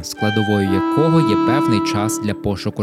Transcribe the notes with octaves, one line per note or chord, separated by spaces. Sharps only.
G5
E4